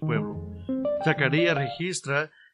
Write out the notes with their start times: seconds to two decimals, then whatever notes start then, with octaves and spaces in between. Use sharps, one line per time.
0.02 D#3
0.16 G#3
0.35 F2
0.69 C4
0.85 D5
1.01 G5
1.17 D#3
1.38 D5
1.56 F5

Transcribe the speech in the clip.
pueblo. Zacarías registra